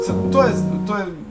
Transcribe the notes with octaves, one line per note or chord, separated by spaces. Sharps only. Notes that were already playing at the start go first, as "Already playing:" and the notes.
Already playing: F#4 A#4
F#2
F#2
D#3
F#3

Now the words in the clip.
Sad, to, je, to je